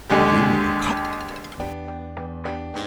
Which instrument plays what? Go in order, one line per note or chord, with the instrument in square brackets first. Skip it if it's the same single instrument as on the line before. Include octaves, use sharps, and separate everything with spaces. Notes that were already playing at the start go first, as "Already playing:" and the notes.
[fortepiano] D#2 D3 G#3 G4